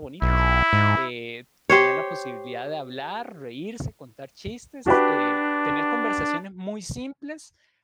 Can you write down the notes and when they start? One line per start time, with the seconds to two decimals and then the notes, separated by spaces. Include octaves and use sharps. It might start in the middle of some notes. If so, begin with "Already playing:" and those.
0.22 B1 E4
0.73 G#2
1.70 G4 C5 C#5
4.86 D4 F#4 G4 B4